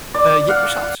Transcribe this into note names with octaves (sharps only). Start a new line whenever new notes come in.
D5
F5 F#5